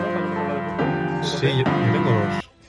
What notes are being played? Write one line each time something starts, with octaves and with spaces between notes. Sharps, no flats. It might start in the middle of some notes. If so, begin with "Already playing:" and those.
Already playing: G2 F3 C5
A4
E2 D3 F3 G4
G2 D3 F3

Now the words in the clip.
¿no? Cuando hemos hablado de fútbol. Europeo. Sí, yo, yo, tengo dos.